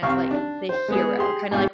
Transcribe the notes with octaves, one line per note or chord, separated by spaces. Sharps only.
C2 C4 F5 C#6
D4
C5
G#3 B3 G#4
G4 G#4 C6
G#2 B2 G3 F4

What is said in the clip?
as like the hero, kind of like